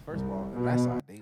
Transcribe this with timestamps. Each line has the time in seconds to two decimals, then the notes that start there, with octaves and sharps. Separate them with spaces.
0.13 C2
0.57 B2